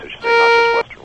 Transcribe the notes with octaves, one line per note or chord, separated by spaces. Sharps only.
A#4